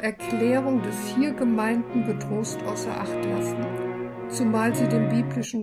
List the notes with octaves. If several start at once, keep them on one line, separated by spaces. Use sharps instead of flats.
A#2 F#3 F4
B2 G#3 D#4 F#4
B2 F#3
C#3 G#3 F4
A#2 F#3 D#4
A#2 F3 G#3
B2 F#3
A#2 F#3
C#3 F#3 D#4